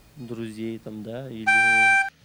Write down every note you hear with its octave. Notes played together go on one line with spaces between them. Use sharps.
G5